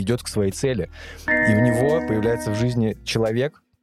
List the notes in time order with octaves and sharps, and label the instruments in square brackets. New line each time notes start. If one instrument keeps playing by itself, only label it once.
[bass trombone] B3 [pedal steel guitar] D#4 [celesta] A6 A#6 C7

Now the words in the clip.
идет к своей цели. И у него появляется в жизни человек,